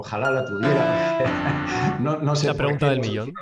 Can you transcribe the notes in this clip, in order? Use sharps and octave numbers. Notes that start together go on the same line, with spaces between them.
F6
D3 F3 E4
G1 F2 D4
F#4